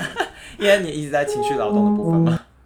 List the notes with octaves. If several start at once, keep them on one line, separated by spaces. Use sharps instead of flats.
G#4
G#3
E3